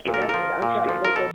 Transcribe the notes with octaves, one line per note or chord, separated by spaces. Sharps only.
A#2
A#4
A4
F3 A#4
A#2
F3
A#4
B2 A4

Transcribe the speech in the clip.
Straight that's up, I'm trying to break up. that